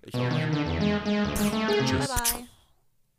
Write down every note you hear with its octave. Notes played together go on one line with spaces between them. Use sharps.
B2
D#3
D3
E2
G#3
G#3
D2
G#3
A3
G#4
C3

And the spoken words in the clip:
Ich hau rein. Tschüss. Bye